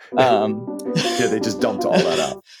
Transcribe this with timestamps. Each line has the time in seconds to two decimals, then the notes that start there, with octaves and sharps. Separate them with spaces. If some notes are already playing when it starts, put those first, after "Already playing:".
0.12 B3
0.30 G4
0.48 G3
0.67 D4
0.86 B3
1.04 F4
1.22 G3
1.41 D4
1.59 B3
1.78 F4
1.97 G3
2.15 G4